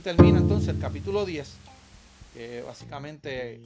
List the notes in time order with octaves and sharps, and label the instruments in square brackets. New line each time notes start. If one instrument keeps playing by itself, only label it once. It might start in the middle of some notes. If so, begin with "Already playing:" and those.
[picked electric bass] F2 G#2 D3 F3